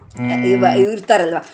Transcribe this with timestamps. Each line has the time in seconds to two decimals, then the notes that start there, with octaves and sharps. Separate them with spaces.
0.17 B2